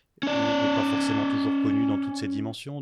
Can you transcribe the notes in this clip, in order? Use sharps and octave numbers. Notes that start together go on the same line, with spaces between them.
C#4 D5